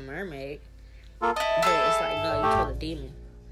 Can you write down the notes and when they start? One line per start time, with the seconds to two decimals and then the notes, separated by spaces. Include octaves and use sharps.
1.22 A#3 F4 A4
1.36 E4 D#5 A5
1.62 E4 G#4 A4
2.43 A3 G4